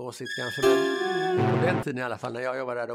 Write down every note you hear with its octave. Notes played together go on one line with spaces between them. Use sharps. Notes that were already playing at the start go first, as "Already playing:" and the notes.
G#6 A6
C#4 F4 G4 E5
F#4
A2 C3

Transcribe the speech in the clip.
åsikt kanske men mm, på den tiden i alla fall när jag jobbade där då